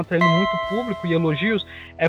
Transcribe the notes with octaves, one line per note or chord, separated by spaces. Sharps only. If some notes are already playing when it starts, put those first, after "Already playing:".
E5 C6 B6 C7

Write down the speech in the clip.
atraindo muito público e elogios, é